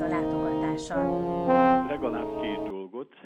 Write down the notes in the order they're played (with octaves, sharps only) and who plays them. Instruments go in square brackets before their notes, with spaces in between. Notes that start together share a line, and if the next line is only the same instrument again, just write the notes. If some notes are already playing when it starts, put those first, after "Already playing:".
Already playing: [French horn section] C3 D#3 A#3 D#4
[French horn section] F#2 C#3 F3 [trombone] C#4
[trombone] C4
[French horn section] C#3 A3 D#4